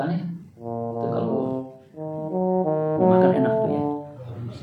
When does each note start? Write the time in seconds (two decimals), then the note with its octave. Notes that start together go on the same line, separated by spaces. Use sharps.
0.59 A#2
0.94 A#2
1.28 C3
1.96 D#3
2.31 F#3
2.64 D#3
2.99 F#3
3.33 A3
3.67 D3